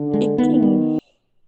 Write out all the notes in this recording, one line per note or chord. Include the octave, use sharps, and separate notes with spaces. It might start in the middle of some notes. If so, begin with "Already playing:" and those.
Already playing: D3
G#3
D#3 B3
B3